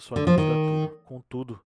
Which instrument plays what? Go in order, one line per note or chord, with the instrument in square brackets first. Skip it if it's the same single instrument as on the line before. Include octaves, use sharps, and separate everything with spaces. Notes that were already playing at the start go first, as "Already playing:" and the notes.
[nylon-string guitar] D3
F3
D#3